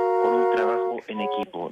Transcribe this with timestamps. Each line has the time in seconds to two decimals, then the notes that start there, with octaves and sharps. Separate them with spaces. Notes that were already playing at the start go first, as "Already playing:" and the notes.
Already playing: F#4 A#4 F5 A#5
1.15 G#4 C#5 F#5 B5